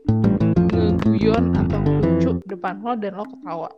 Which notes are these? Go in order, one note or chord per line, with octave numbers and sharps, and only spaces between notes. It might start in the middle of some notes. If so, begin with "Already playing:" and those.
A2
A1 G2 G3
A2 E3
A1 F2 F3
F2 A2 F3
A1
A2
A1
F2
G1
G1
D3
F2 E3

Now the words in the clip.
ngeguyon atau ngelucu depan lo dan lo ketawa.